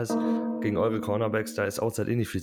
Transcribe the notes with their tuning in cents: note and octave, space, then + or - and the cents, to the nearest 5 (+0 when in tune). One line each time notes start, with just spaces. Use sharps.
A#3 -25 D#4 +10 B4 +30